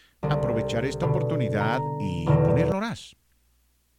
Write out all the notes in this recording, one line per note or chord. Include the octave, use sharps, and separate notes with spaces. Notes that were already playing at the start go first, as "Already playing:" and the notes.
C2 D3
B2 D3 B3
A#5
E2 B2 D3 D#3 A#6